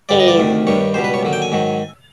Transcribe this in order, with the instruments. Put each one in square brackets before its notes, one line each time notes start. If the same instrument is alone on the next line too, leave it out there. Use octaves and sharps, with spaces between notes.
[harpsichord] G2 D3 G3 D5
D#5
D5
D2 C3 D#3
G2 D#3 G3 C#5
C#2 B2 G3 C5
B4
C#5
D#2 D3 F#3
G5
G#5
G#2 D#3 F#3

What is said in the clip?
Eh,